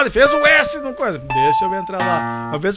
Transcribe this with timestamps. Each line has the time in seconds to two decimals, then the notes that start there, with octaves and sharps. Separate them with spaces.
0.25 D5
1.30 A5
2.00 A#2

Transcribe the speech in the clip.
ele fez o S no coisa. Deixa eu entrar lá. Uma vez